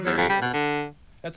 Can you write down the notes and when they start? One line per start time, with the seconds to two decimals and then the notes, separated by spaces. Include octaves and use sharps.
0.06 E2
0.17 F2
0.29 G3
0.41 B2
0.53 D3